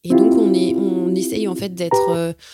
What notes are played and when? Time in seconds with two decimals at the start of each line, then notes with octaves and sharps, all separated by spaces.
0.10 C4 E4 F4 G4
1.91 G4 B4 A#5